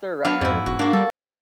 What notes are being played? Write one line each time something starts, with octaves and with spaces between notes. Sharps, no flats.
F#3 B3 D4 F5
F2 G#2 E4
E1 F#4
A#3 D4 F#4
G3 A4